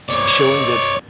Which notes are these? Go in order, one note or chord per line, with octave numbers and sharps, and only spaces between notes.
C#5 D5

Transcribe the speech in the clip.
showing that